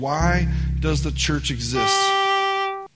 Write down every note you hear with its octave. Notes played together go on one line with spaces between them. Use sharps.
C2 E3
G4